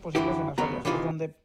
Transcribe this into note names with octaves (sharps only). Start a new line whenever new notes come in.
F#2 A#2 D3 E3 E4 G4
E2 C#3 F#3 B3 A#5
C3 E3 D#4 F4 G4 G#4